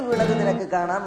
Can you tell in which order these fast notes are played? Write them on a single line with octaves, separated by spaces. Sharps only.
A4 G3 E3 F3 A#3